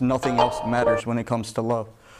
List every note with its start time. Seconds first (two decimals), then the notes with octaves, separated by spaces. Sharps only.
0.23 F3 G3
0.38 D#5 A5 A#5
0.82 A#4 D5